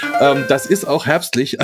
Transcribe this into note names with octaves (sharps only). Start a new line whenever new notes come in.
D4
F5
A#4
C5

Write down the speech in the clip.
ähm, das ist auch herbstlich.